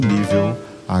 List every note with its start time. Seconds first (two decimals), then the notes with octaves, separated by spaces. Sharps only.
0.02 A#2
0.09 D#3
0.16 E3
0.23 D4
0.30 E3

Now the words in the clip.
nível, a